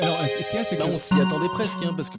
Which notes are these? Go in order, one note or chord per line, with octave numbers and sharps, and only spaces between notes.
G#4 C5 D#5 G5
F#3 A#5 C6 F7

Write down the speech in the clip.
Alors, ce qu'il y a, c'est que Bah, on s'y attendait presque, hein, parce que